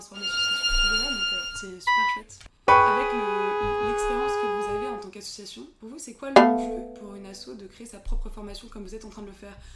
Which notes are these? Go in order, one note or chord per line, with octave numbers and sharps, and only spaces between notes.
F6
B5
G#4 B4 G5 C#6
A3 B3 F5